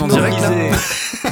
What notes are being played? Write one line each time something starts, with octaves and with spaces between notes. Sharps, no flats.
A2 F#3 E4